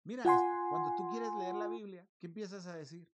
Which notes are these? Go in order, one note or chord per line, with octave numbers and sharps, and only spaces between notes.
F4 F#5 G#5 C6